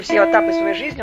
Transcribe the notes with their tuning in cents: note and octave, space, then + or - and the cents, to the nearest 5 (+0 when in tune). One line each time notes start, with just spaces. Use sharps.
E4 +15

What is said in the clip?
все этапы своей жизни